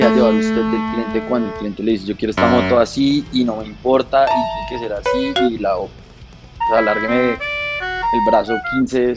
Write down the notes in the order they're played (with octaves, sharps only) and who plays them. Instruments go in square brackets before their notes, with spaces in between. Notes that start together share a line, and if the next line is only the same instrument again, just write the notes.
[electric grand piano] A3
F#2
[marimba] E5 [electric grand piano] A5 A#5
[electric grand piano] B4 [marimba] C#5
[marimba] F#4 [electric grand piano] F5
[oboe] A#5
E4
C4
D5
F#4
A#5
F#5
F5